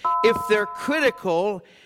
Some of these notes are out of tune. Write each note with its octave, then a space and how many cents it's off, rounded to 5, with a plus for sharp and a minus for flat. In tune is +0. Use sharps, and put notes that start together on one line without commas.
F5 +0 B5 +40 E6 -15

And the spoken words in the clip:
if they're critical